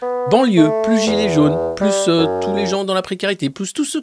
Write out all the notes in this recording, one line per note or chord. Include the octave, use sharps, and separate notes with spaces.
B3
A3
E2
G3
F#2